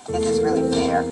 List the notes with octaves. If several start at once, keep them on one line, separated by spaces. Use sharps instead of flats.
E2 A3 A4
A#3 A#4
E3 G3
C4 C5
E2 A#3 A#4